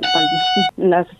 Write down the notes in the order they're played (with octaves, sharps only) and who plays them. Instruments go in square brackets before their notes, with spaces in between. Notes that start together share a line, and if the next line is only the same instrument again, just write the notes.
[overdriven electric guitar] F#5